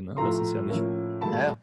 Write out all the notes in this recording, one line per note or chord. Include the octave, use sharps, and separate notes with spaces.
A2 F3 A3 A#5 C6
A2 F3 A#3 C#4
G#2 D#3 F#3 A3 A5 B5